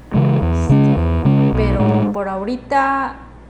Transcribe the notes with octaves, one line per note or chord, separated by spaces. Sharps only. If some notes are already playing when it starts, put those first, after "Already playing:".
C#3 E3 G#3
E2
C#3 G#3 C#4
E2
C#3 G#3 C#4
B1
A2 G#3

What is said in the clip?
Este, pero por ahorita